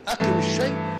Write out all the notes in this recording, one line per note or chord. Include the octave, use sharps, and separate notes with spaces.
G2 E3 A3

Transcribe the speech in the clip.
أقم الشيء